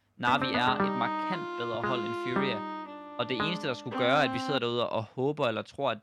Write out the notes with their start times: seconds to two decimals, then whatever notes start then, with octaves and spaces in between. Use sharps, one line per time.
0.28 B3 D4
0.42 C4
0.54 B3
0.67 G#3
0.80 G3 D#4
1.32 F4
1.84 G#3 F4
2.36 G3 D#4
2.87 D4
3.40 G#3
3.91 C4